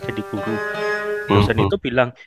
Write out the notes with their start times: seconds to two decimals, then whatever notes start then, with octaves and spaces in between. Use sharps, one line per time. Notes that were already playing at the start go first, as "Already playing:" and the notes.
Already playing: G3
0.37 G3
0.47 G#3
0.74 G#3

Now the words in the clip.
jadi guru. Dosen itu bilang,